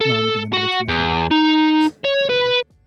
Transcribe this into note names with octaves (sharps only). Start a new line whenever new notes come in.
A4
F#4 F#5
E2
D#4
C#5
B4